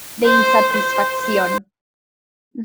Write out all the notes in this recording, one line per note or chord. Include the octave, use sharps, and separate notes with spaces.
C5
C5
C5